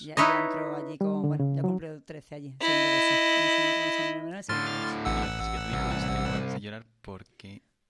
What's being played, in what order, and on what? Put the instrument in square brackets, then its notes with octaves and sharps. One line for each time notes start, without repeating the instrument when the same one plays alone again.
[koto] D#4 E4 B4 C#5 D#5
[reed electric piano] G3
D3
C#3
F#3
[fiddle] E4 D#5
[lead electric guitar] A2 D3 [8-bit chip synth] C6 F6 A6
[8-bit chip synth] A1 F#5 E6
[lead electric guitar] C2